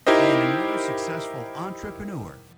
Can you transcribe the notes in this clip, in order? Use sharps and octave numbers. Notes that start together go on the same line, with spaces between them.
D#4 E4 G4 A#4 C5 D#5